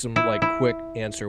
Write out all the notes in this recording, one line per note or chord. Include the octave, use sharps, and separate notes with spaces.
E4
E4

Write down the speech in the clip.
some like quick answer